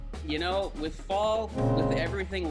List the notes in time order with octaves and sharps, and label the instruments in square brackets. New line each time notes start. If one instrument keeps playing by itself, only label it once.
[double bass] A#2 [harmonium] C#3 G#3 C4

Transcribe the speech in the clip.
you know, with fall, with everything